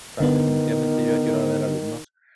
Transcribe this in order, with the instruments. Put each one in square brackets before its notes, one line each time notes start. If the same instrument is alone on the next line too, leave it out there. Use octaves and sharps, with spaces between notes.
[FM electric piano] D3 B3 [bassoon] D#3